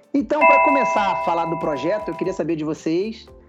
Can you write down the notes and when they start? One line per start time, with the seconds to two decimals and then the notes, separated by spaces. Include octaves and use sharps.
0.41 E5 G5 B5 C7 E7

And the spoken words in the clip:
Então, para começar a falar do projeto, eu queria saber de vocês.